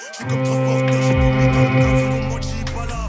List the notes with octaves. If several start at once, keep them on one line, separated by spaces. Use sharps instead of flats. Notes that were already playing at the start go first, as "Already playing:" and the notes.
C3 G#3